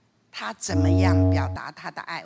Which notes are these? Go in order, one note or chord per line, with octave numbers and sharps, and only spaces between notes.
F#2